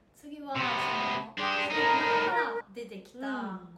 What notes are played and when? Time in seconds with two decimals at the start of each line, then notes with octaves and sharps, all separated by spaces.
0.55 C3 B3
1.38 D4 G4 G#4 C6
1.71 A2 D#4 A#4